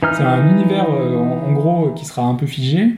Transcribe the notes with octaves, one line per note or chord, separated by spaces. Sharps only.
E3 D#4 F6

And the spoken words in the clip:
C'est un univers, euh, en, en gros, qui sera un peu figé.